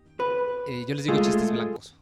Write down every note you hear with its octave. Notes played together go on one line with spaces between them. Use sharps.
B4
G#3 A3 F4 G#4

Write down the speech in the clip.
Eh, yo les digo chistes blancos.